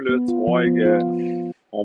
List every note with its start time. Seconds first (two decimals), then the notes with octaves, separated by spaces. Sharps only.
0.09 B3
0.28 F4
0.47 F3
0.67 B3
0.85 F4